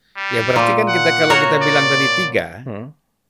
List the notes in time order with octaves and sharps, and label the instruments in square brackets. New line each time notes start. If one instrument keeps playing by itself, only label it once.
[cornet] G3
[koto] A#2
[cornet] F#5
[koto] F#4 A#4 C#5
[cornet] D5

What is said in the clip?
Ya Gitu. berarti kan kita kalau kita bilang tadi tiga, Hmm.